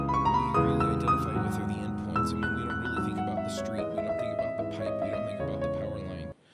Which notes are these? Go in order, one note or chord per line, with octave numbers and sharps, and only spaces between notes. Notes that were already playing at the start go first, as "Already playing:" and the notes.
Already playing: C#2 C#3 E3 D#6
B5
C#6
A#5
B5
E2 C#3 E3 G#3 D#6
E6
D#6
G#2 D#3 F#3
E2 B2 G#3 E6
F#6
F#6
F#6
G#2 D#3 F#3 E6
F#5
E5
C#5
G#2 E3 G#3 D#5
E5
E5
D#5
E5
G#2 E3 G#3 E5
C#5
D#5
E5
D#5
E2 C#3 G#3 C#5
C#5